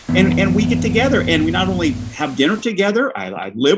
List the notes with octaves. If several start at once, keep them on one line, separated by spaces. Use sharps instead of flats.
A1 F#2 E3 B3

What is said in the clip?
And, and we get together and we not only have dinner together, I, I live